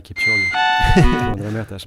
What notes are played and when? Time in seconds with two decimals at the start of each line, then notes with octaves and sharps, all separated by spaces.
0.18 C7
0.53 F#5 A5
1.00 B3 F#4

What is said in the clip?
Kipchoge 200 meters.